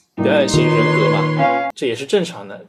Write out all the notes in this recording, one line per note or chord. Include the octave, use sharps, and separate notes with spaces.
A2 G3 A#3 D#4
A#2 D#3 B4 C#5 C6
C#4 F5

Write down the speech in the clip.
表演型人格嘛，这也是正常的。